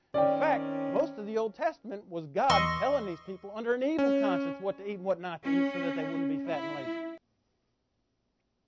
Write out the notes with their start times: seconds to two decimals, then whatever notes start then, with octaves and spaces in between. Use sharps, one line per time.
0.14 D#3 C4 C#4 D5 G5
2.50 E2 D#5 C6 C#6 E6
3.98 C#4
5.43 C#4
6.48 E4